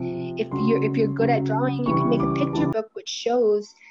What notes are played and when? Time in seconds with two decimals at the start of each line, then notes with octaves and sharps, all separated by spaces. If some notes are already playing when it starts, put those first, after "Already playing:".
Already playing: C3 F3
0.51 C#3 F#3 C6
1.18 C#3 F#3
1.86 C#3 E3 G3 C#6
2.20 D6
2.53 C#3 E3 G3 A5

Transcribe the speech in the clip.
If you're if you're good at drawing, you can make a picture book which shows